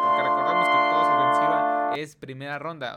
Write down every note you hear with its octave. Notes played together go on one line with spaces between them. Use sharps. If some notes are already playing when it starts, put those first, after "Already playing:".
Already playing: A3 D4 F4 C6
C6